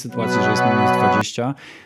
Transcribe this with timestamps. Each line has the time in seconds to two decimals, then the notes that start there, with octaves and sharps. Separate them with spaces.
0.11 B2 F#3 B3 B4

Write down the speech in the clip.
sytuacji, że jest minus 20,